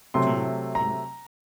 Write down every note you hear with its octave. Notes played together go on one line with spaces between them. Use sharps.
C3 F#3 A3 C6
A#5